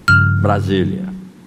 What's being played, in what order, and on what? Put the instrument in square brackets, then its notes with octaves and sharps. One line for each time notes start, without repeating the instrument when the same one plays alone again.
[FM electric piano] G2 C#3 F3 [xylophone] F6